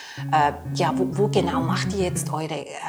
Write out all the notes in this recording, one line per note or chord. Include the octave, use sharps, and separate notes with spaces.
C#3
E2
C#3
C#2 C4
C#3
E2 C#4
C4
C3
F#3
E2 F#3
E3
C#3
E3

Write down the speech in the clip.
äh, ja, wo, wo, genau macht ihr jetzt eure äh,